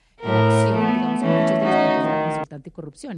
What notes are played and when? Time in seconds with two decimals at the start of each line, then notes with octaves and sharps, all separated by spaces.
0.21 A2 A#4
0.75 A3 B3
1.20 E3 A3 C#4
1.61 C#4 D#4 F#4
2.02 D#3